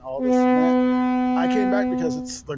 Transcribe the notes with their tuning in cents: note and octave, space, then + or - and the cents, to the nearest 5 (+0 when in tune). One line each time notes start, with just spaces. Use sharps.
B3 +35